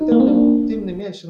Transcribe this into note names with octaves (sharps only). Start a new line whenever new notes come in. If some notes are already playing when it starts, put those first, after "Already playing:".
Already playing: D#4
A#3
C4
A#3 D4